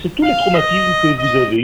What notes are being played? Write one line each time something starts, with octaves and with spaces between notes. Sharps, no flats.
F5
D#5
D#5